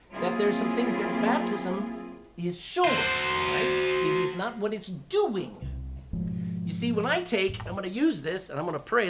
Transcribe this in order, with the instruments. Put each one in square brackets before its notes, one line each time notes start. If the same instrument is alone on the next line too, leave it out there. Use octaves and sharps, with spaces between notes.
[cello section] F#3 A#3 C4 E4 F4 G#4
[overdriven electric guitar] F#4 C5
[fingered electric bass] C2 C3
G#2 B2 F3 G#3
A1 F#2